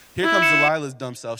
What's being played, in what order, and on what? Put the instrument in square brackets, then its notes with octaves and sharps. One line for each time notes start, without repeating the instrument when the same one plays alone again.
[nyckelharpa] E4
[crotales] C#7 E7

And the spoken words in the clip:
Here comes Delilah's dumb self.